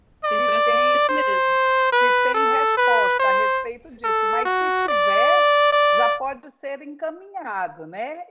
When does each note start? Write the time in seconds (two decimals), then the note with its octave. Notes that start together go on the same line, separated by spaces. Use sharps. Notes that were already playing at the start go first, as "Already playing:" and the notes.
0.24 D5
1.09 C5
1.92 B4
2.34 A4
2.77 B4
3.19 C5
4.04 A4
4.45 F#4
4.88 D5
5.72 D5